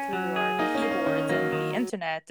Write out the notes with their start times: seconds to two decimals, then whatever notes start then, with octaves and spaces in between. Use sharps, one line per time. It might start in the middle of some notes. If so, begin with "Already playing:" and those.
Already playing: C#4
0.13 F#3
0.36 G#4
0.59 A#3 D#4
0.75 C#4
0.82 A#3
0.91 C#4
1.06 D#3 C#4
1.29 F#3 A#3
1.41 F#3
1.52 D#3